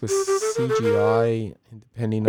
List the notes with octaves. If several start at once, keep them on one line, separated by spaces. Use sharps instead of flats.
G4
G4
A4
A#4
A4
A#4